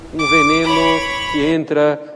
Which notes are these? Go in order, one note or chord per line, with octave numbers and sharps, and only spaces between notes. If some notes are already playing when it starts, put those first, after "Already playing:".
D6
C#5 B5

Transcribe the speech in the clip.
um veneno que entra